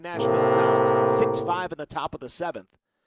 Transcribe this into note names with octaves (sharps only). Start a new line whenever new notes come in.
A2 C3 A#3